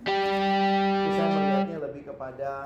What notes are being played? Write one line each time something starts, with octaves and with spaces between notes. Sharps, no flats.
G3 G4